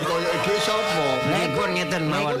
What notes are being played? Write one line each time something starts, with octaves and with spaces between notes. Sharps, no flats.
A4 D#5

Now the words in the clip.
koyoke iki sapa? Nggih pun ngeten mawon.